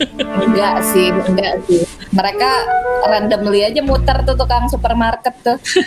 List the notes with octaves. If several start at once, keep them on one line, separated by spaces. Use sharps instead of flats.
A3 D4
G#4
A#4
F#5
B4
D#5
A#1 F3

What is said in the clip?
enggak sih, enggak sih. Mereka randomly aja muter tuh tukang supermarket tuh,